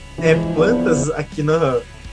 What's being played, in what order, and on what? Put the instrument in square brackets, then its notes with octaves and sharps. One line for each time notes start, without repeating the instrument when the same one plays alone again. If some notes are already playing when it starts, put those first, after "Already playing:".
[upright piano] E3 [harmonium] F3
[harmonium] G#3
F3
[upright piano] B3 D4 G#4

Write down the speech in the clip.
é, plantas aqui na,